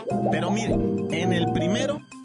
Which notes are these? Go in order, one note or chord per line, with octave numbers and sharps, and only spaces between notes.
C2 B2 G#3 F5
G#1 G2 E3 G3 A#3
A#1 A2 F3 A#3 F#5
F#5
D#5
D#3 G#3 D5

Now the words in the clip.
Pero mire, en el primero